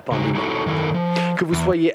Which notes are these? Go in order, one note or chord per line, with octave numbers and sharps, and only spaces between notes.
C#3 D#4 F#4
D#4 E4 F#4 G4 A4 C#5
F#2 D#3 E4 A4 A#4
F3
E2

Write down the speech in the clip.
pandémie. Que vous soyez